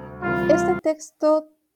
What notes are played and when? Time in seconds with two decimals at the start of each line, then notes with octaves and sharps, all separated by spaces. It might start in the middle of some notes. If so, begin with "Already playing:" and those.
Already playing: D2 C3 G3
0.22 D2 C3 E3 G3 F4